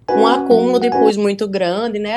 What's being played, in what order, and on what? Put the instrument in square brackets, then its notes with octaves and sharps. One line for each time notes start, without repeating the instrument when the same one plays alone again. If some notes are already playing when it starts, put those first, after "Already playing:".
[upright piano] C#4 F#4 B4 [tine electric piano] G#5
[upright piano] F#3 [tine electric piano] F#5
[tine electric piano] F#5
[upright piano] C#4 F#4 B4 [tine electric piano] G#5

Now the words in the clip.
um acúmulo de pus muito grande, né?